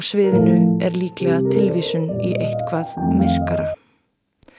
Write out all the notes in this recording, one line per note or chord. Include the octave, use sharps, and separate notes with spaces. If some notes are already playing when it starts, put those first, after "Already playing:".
A#4
A2 F3 A3 A4
C3 G3 G4
A#4
A4
D5
C5
A#4
A#2 G3 D5
D#5
F5
G5
F2 D#3 A3 G5
F5
D#5